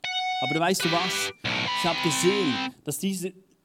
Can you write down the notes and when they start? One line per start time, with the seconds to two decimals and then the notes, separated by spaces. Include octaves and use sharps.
0.04 F#5
0.81 G4 B4
1.45 B1 A2
1.67 C4 B5